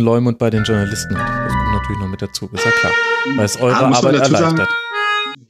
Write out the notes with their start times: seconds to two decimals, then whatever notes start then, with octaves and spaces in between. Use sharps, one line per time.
0.57 E1 F5 E6 F#6 A6
1.15 D1 B2 G#3 D5 G#5 A#5 D6 A6
1.49 C2 B5
2.57 A#4
4.55 A#4
4.93 G#4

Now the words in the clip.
Leumund bei den Journalisten hat. Das kommt natürlich noch mit dazu, ist ja klar. Weil es eure ja, Arbeit erleichtert. Sagen,